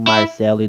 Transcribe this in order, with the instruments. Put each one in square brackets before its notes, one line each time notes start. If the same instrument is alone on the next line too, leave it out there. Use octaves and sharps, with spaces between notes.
[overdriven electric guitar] E4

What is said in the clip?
Marcelo, e